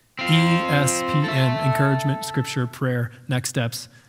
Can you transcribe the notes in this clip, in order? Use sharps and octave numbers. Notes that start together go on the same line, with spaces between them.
C4 F4
A4 E5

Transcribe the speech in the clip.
ESPN, encouragement, scripture, prayer, next steps.